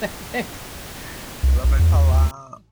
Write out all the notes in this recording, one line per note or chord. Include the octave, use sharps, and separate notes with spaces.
C2
B1
E2
D#2
D2